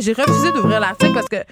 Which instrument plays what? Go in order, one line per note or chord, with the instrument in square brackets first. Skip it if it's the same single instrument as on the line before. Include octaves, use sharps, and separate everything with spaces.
[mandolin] D5
[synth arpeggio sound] A2 E3 A3 [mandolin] C#5
[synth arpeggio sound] A2 E3 A3
[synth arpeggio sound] A2 F3 G#3 C4 E4 [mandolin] C5